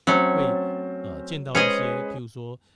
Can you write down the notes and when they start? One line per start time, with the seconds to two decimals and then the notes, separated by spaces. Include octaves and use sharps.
0.07 F#3 A3 C4 C#4 C5
1.55 G#3 C#4 G#4 B4 C5 D#5